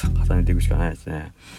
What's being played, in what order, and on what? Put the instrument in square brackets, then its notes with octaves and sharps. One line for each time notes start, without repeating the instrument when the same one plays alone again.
[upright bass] E1 F#3